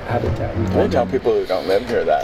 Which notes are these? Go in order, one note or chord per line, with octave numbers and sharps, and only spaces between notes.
A2
F#2